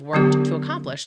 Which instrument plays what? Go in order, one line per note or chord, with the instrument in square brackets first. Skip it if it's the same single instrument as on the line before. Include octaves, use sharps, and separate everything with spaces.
[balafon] D3 F#3 B3 D4 G4